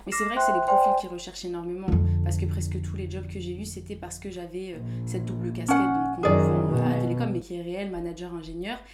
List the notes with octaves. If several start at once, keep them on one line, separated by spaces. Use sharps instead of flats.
D6 F6 A#6 C7 E7
C5 E5 G5 C6 F#6
C5 D5 G5 G#5 C6
F2 D3
A#1
C#4 F#5
F#2 D#3 G#4 D5
B2